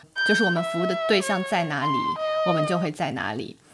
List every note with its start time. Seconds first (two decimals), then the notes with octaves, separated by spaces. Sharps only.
0.17 G6
0.60 E5
1.23 C#5
1.82 C6
2.19 D#5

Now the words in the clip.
就是我们服务的对象在哪里，我们就会在哪里。